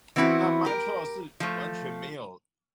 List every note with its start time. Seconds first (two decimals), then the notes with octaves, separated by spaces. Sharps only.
0.16 E3 B3 C4 E4 F#4
0.65 G4 A#4
1.40 F3 A3